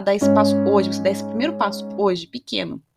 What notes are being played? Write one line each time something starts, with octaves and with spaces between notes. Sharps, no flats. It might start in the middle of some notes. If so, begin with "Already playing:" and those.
G#2 C#4